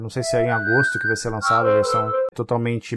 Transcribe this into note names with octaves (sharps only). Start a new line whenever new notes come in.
E5
F#6 G6
G5 C#6 E6 F6
C5
A4 B4 E6
C5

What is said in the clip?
não sei se é em agosto que vai ser lançada a versão totalmente